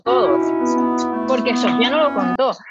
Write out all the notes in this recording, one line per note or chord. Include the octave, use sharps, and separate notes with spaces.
C#4 F#4
E4
D#4
B3
B3
A3
B3
C#4
B3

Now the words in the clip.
todos porque Sofía no lo contó.